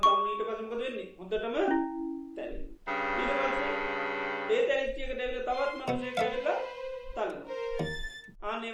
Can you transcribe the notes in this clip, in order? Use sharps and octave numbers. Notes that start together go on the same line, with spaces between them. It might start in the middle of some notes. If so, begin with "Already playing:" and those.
C#6
C#4 E4
G2 C#3
C6
B2 B3 B4 C5
A3 E5 F5
A#4 C5
D#2 A6